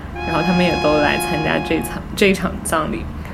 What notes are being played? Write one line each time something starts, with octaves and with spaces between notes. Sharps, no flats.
F4 F#4 G#5